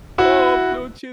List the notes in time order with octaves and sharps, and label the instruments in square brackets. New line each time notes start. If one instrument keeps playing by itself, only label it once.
[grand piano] E4 F#4